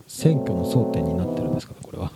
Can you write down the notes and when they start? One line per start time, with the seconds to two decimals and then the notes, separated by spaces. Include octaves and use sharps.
0.19 B2 F#3 A3 C4
1.19 C3 E3 B3 D#4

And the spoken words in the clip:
選挙の争点になってるんですかねこれは。